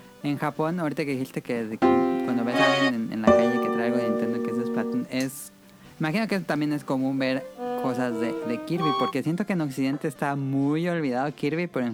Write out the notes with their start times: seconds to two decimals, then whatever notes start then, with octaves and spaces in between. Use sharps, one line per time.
1.82 C4 F4 G4
2.55 C#4 F#4 D#5
3.27 A#3 F#4 G4 D5
7.18 C5
7.57 B3
8.11 E4 A#4
8.44 D#4
8.76 G4 C#6